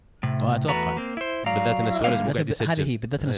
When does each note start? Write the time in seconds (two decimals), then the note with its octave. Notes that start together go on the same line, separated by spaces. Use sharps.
0.23 A2 C3
0.68 E2 A3 F#4 B4 A#5
0.97 A#3 C4
1.17 E4 C5
1.46 F#3 D5 F5 A#5
2.04 D3 G3 A3 A#3 D#4 F5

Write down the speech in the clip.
وأتوقع. بالذات إن سواريز مو قاعد يسجل هذه هي بالذات انه إيه.